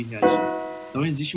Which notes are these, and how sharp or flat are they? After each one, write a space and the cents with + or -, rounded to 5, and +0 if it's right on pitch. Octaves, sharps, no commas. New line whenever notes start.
D#4 +45 F#4 -25 B4 +0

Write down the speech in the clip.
e reagir. Então existe